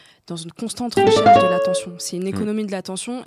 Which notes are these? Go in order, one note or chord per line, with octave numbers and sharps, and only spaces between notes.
G4
A4
D5
F5
C#5